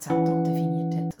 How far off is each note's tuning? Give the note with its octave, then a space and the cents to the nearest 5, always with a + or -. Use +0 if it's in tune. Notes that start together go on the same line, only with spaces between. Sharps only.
E3 +15 C#4 +30 F#5 +0